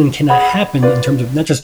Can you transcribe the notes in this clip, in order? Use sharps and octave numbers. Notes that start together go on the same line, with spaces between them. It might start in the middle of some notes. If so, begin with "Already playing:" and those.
G#4 C#5 F#5 B5
F4 B4 D5 F5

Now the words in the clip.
and cannot happen in terms of not just